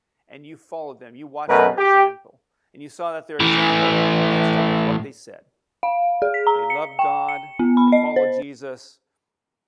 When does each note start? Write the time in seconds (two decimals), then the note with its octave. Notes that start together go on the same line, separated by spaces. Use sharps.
1.48 F#2 B2 A3 A#4 B4
1.78 G4
3.40 A2 E3
5.83 F5
6.22 G#4
6.34 B6
6.47 A#5
6.70 C#7
6.99 G5
7.29 C#7
7.59 B3
7.77 B5
7.92 D#5
8.16 C5